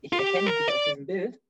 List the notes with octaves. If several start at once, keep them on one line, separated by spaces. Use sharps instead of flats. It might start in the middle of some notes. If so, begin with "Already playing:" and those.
F4
G4
A#4
D5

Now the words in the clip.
Ich erkenne dich auf diesem Bild.